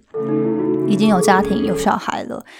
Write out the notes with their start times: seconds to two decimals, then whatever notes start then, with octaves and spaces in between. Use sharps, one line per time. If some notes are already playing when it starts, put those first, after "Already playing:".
0.14 C#3 E3 A3 A4
0.29 D#4
0.44 E4
0.59 F#4
0.74 C#3 E3 A3
1.04 G#4
1.19 A4
1.34 C#2 C#3 F#3 C#4 G#4
1.63 A4